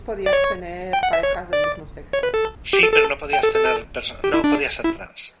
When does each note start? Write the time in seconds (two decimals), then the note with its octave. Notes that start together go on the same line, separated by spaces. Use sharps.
0.26 D5
0.33 C#5
0.93 G5
1.03 F#5
1.13 E5
1.23 C#5
1.53 D5
2.13 C#5
2.23 B4
2.34 A4
2.73 G4
2.83 A4
2.93 A4
3.33 G5
3.43 A4
3.54 A4
4.24 G4
4.34 E4
4.44 D4
4.84 E4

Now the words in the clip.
podías tener parejas del mismo sexo. Sí, pero no podías tener. No podías ser trans.